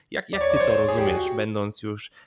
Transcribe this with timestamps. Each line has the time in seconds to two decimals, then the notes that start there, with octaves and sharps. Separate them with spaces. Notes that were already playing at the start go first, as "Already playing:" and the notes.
0.33 D5
0.41 C#5
0.50 D5
0.56 C#5
0.60 C5
0.69 C#5
0.88 G#4
0.97 G4
1.07 F#4